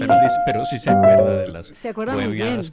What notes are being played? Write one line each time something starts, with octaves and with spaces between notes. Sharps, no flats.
F5
F5
G2 G3 F5
E5
C#5